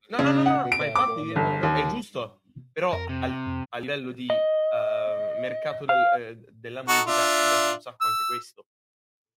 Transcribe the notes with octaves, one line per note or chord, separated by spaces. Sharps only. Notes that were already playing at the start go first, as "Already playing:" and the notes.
C#3
F#5
D7
D6
G1
D#2
F2 A#4
C3
F2
D#5
F5
D#4 F#4 A4
D4 F4 E5
E6